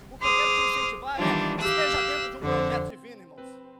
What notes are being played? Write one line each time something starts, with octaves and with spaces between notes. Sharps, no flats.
G#4 C5 C6 D6 D#6 F6
D#3 E3 G3 B3 D4 F4
G4 F5 E6 F#6
F2 D3 C5